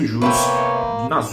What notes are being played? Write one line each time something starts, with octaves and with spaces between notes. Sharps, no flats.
C3 A#3 B3 B4 C#5 E5 G5